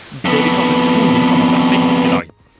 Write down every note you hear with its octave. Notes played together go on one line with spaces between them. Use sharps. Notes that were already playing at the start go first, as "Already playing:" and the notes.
F2 B3